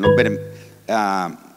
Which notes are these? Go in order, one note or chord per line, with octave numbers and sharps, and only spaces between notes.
G#2 D#3 B4 G#6